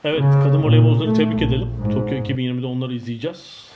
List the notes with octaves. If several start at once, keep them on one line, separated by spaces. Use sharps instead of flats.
C#3
A#2
A3
A#1
G#2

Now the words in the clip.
Evet, kadın voleybolcuları tebrik edelim. Tokyo 2020'de onları izleyeceğiz.